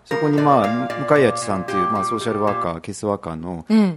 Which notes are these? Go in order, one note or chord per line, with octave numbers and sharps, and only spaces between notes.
F3 A#4
A#2 D5
A#2 F5
A#2 D5
A#2
A#2
A#2 G4
G3
G3
A#2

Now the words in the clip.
そこにまあ向井谷さんっていう、まあ、ソーシャルワーカーケースワーカーのええ。